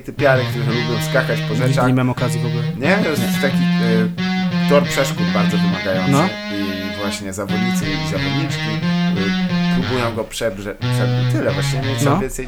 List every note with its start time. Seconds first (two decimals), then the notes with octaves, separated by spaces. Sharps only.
0.18 C#3
0.35 A#2
0.51 C#3
0.68 D#3
2.17 D#3
2.84 F#3
3.01 G#3
3.17 F#3
3.34 F#3
3.50 F3
4.18 F#3
4.51 F3
4.84 D#3
5.17 F3
5.27 F#3
5.37 F3
5.51 F3
5.72 G#3
5.95 F#3
6.16 G#3
7.49 F#3
7.82 D#3
8.16 C#3
8.49 D#3
8.82 F3
9.16 F#3
9.49 F3
9.82 G#2
10.82 B2
11.48 C#3
11.82 A#2